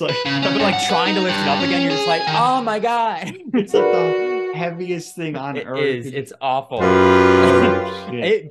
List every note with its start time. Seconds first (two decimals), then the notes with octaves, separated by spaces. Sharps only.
0.09 B4
0.26 C#3
0.43 C#4
0.59 G2
0.73 F#5
0.89 B4
1.06 D#4
1.29 G2
1.60 C#4
1.90 G#4
2.11 G#5
2.27 D#3
3.74 F#4 A#4 B4 D5
6.80 F#2 F4 G4 B4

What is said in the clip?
like But like trying to lift it up again, you're just like, oh my god. it's like the heaviest thing on It earth. is. It's awful. holy shit. It